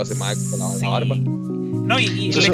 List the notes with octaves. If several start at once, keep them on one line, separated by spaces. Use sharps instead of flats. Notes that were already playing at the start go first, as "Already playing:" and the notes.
Already playing: C3 F#3 A#3 G4
C3
F#3
A#3
C3
C3
F#3 D#4
C4 F#4
A#2 D#4
A#2
F#3 D#4